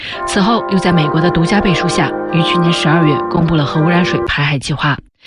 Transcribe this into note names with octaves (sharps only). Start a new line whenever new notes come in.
C3 G3 F4
C3 G3
G#2 D#3 G3 G4
F4
D#4
G#2 D#3 G3 F4
G#2 D#3 G3 F4
G4
F4
G#2 D#3 G3
A#2 F3 G4
F4
D#4
A#2 F3 G4
G2 G3
G2 G3
A#2 G3 G4
A#2